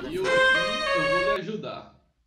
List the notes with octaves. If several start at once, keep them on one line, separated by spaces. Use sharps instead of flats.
C5
D#5
C#5